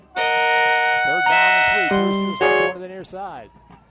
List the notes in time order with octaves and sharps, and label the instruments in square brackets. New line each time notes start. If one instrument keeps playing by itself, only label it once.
[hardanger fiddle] A#4 D#5 [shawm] F#5
[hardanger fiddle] D#5 E5 [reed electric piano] A#5
[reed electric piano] G3 [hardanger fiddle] C6
[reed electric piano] F#4 G#4 D5 [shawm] C#5